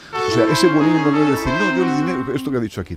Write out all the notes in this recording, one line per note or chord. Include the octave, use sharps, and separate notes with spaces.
F#4 A4
E4
E4 C5
C#4
D#4 G#4
C#4
C#4 A4
C#4
D#4
E4
E4 C5
D#4
C4
F#4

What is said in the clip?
O sea, ese buenismo de decir, no, yo el dinero, esto que ha dicho aquí,